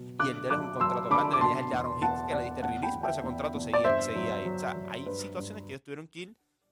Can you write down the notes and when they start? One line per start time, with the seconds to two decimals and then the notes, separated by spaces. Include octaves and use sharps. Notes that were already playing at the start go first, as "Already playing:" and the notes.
Already playing: B2 F#3
0.19 D3 D6 F#6
0.50 F#3 D6 F#6
0.80 F#3 C6 E6
1.10 D3 B5 D6
1.33 D6
1.41 B2 A5 C6
1.72 E2
2.02 E2 F#5 A5
2.33 E2 D5 F#5
2.63 E2 F#5 A5
2.83 G5 B5
2.93 E2
3.03 E5 G5
3.23 E2
3.54 E2
3.73 D5
3.84 G2 C5 E5
4.15 F#3
4.45 F#3
4.76 F#3
5.06 G2 B4
5.37 G2